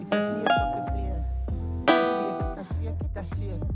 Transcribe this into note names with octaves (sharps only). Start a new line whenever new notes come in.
G#3
F5 G#5
B3 E4 G4